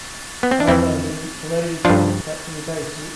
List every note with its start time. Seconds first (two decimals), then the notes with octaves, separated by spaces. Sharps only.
0.43 B3
0.51 C4
0.60 D4
0.67 F2 E3 C4 E4
1.85 G2 F3 D4 F4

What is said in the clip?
あなたの隣人に対し